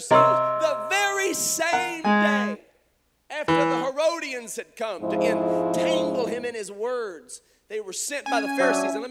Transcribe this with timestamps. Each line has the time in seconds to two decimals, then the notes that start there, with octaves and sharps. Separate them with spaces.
0.11 C3 A#4 C#5 D#5 C6 E6
1.72 A#4 F#5
2.05 G#3 G#5
3.48 E3
5.01 F2 G#2 F3 G#3 E4 C5
8.26 C#4 G#5
8.60 F#3 D4 E5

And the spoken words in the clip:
Caesar's. The very same day after the Herodians had come to entangle him in his words, they were sent by the Pharisees. And let